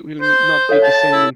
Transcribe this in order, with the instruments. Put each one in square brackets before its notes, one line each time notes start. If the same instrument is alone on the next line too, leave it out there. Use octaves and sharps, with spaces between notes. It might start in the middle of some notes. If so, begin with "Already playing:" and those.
[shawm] C5
[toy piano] A4 C#5 F5
[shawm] A5
E4